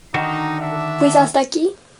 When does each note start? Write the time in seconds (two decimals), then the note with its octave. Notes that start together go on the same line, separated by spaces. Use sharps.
0.14 D3 D#3 D#4 F#4
0.61 D4 E5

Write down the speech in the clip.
pues hasta aquí,